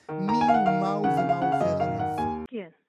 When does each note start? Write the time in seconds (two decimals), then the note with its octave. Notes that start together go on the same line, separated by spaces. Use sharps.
0.09 D#3
0.28 D#3 A#5
0.41 G#5
0.47 D#3 F5
0.54 F#5
0.66 D#3 F5
0.86 D#3
1.04 C#3 F#5
1.17 F5
1.24 C#3
1.29 F5
1.41 C#3 F#5
1.52 F5
1.61 F#2 D#5
1.80 D#3 F5
1.99 D#3 F#5
2.18 D#2 G#5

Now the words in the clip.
מי הוא, מהו ומה עובר עליו. כן,